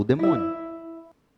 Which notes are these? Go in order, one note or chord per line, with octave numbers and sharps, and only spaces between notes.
E4 E5